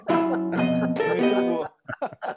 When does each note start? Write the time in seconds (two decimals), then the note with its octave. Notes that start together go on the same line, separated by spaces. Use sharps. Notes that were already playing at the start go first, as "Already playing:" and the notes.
0.09 F#2 F#3 E4 F4 E5
0.56 F2 B2 D#5
1.00 A4 A#4
1.19 B3 G4 D#5